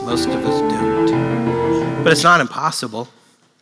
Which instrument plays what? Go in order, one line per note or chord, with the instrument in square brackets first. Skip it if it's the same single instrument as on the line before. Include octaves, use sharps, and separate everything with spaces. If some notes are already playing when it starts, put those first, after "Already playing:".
Already playing: [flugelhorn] G4
[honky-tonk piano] E2
C4
[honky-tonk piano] D3 [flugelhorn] A4
[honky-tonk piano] A3
E2
E3
F1
A#3
[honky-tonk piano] F2 [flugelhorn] A#4
[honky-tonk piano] E3
F1
D3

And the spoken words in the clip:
Most of us don't. But it's not impossible.